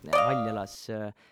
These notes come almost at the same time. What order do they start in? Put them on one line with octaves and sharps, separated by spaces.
D5 D#5 F5